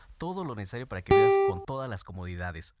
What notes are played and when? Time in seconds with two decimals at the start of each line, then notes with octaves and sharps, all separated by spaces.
1.11 G4